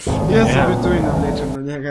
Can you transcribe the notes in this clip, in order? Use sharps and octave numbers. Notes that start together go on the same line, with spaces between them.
G#1 D#2 B2
F1 C#2 G2
A#2 F#3 A#3 B3
C#2 C#3 A3
G1 E2
D3